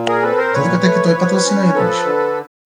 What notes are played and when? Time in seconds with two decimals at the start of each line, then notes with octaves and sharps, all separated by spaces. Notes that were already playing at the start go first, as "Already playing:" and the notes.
Already playing: A#2
0.08 G#4 A#4
0.23 C4 A4 B4
0.38 A#4 C5
0.53 A#2 B4 C#5
0.83 A3
1.14 F3
1.45 C#4
1.75 F3 A4 B4
2.05 D3